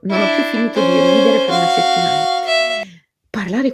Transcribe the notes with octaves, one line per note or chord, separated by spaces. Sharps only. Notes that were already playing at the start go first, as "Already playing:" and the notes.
D4 E4
C#4 C5
F#4 F5
E5